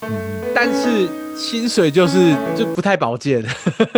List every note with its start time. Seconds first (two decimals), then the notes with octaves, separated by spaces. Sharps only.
0.02 A3
0.42 B3
0.63 C#4
0.83 D#4
2.05 C#4
2.32 A3
2.46 E3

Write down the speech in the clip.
嗯嗯。但是薪水就是就不太保健。